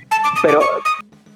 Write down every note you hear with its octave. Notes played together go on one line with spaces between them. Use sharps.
A5
D6
D#6
D6
C#6
D#6